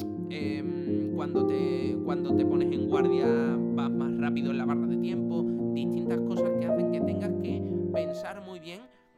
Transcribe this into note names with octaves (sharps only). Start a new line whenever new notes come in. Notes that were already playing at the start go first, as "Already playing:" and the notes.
Already playing: G#2 F4
F3
G#2
F3
G#2
F3
G#2 G4
F3
G#2
F3
G#2 F4
F3
G#2
G4
F3
A#2 A#4
F3
A#2
F3
A#2
F3
A#2
F3
A#2
F3
A#2
F3
A#2 A#4
F3
C5
A#2
D#5
F3
G2 D#5
F3
G2
F3
D#5